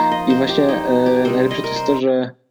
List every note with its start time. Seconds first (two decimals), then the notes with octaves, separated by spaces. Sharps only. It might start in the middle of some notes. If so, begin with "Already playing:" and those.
Already playing: F3 A#3 D#4 C5
0.12 D#5
0.30 C5
0.49 G4
0.69 D#4
1.06 G4
1.25 C3 G3 D#4 C5
1.51 D#5
1.64 A#4
1.76 C5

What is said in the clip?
I właśnie e, najlepsze to jest to, że